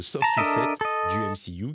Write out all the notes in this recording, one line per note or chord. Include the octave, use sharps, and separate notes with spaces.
A5 A#5
D4 A4 A#4 D#5 E5
A4 D#5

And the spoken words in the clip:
soft reset du MCU